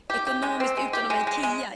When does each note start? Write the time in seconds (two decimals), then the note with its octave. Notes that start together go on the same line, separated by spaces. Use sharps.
0.10 G4
0.27 G4
0.43 G#3
0.60 C4
0.77 G#3
0.93 G4
1.10 G#3
1.27 G#3
1.43 G#3